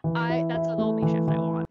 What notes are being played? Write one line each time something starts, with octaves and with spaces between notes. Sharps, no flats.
E3
E4
E4
A3
E3
E3